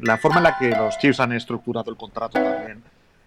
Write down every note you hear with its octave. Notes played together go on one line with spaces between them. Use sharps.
A6 B6
G5 B5 C6 F6 F#6 A6
E5 F5
C4 D#4 B4 C#5 E5 F#5